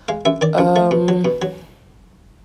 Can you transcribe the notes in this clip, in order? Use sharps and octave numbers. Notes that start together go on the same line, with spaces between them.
G#3 F5
F#2 E5
D#3 D5
F#2
A3
B2
F#3
B2
F#3